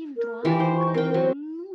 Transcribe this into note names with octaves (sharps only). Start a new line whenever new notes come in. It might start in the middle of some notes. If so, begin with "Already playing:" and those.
A#4
E3 F4 G4
C5
C#6
C4 A#4 G5
F#3 C5